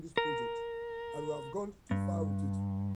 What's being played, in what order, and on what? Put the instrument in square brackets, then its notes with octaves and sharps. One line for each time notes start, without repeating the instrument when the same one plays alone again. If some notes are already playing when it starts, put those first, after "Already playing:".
[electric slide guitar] A#4
G2